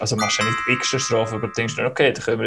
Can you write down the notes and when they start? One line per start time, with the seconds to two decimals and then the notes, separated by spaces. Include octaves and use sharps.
0.18 D6 D#6 F#6 B6 C7 D7
0.41 C6 E6 G#6 A#6 E7
1.02 D#6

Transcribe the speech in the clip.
Also machst du ja nicht extra Strafe, aber du denkst dann, okay, dann können wir